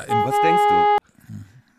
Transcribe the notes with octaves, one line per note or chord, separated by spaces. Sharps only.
G#4
G#4